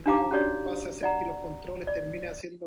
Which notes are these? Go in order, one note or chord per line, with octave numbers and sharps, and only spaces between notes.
D4 D#4 G4 F5 A#5 D6
C#4 F#4 G4 C#5 D5
D5 F#5 A#5
D5